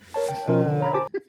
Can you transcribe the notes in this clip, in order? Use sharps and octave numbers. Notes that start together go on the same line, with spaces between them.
A#4 C#5 A5
G5
B2 F3 C#4 F4 A#4
D3
C#5 A#5 B5
C5 G#5 A5 D6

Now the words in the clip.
Ah,